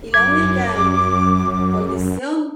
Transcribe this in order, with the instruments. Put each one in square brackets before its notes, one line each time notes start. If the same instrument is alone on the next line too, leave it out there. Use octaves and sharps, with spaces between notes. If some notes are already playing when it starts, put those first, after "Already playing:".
[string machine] F#2 [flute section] D6 [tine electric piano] G#6